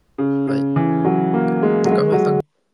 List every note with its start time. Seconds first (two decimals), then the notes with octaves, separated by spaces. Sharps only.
0.18 C#3
0.47 C#3
0.76 E3
1.05 F#3
1.34 A#3
1.63 G#3
1.85 F#3
1.91 G#3
2.12 F#3